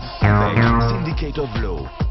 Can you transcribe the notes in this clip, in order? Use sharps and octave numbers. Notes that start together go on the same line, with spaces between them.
G#2
A#2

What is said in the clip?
avec Syndicate of Law,